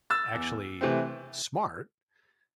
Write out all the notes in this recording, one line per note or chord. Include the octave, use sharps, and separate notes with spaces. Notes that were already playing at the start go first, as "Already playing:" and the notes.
E6 A6
E2
C3 E3 A3 C4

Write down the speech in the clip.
actually smart.